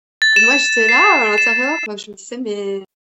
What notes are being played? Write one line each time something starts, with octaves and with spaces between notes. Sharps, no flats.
A6
E7
C7
E7